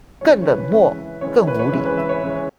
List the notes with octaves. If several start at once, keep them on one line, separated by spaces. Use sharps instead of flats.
C#3 E3 G#3 C#5
C#5
B4
C#3 E3 G#3 E5
C#3 E3 G#3 C#5
B4
C#5
C#3 E3 G#3 E5
B4
E5
C#5
C#3 E3 G#3